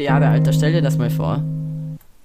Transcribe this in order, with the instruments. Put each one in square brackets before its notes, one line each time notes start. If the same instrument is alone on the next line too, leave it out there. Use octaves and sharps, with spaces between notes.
[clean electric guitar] D#3 C4 A#4